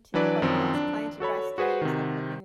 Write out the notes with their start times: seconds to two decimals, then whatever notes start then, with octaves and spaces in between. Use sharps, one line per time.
0.14 E3 F#3 D4 B4 D5
0.42 F#2 D#3 F3 C4
0.75 D4
1.20 F#4 A4 C#5 B5
1.58 F#4 G#4 B4 C5 F#5
1.82 C3 D#3